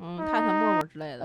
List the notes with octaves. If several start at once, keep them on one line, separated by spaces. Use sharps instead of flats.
D#4